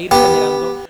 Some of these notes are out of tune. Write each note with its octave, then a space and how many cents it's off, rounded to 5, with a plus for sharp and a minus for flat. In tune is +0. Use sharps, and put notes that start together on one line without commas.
B3 -10 G4 +10